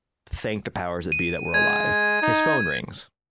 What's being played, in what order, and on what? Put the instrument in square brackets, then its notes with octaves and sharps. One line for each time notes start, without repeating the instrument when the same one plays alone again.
[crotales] D#7
[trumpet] G#3 [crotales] G#6
[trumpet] D#4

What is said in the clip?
thank the powers that be that we're alive. His phone rings.